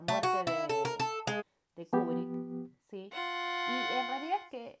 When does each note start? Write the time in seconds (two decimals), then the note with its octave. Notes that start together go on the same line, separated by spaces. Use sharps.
0.08 A3
0.23 F#4
0.47 E4
0.69 A4
0.85 A#4
1.00 A4
1.27 G#3
1.93 F3 B3 G4
3.13 F4 F#5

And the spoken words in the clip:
muerte de, Kubrick, ¿sí? Y en realidad es que